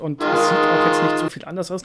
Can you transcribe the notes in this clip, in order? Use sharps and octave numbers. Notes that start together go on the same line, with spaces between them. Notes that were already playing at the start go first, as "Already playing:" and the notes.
D#3 G#3 F4